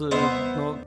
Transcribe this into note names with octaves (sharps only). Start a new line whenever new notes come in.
B3 C5 E5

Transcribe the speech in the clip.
y, no,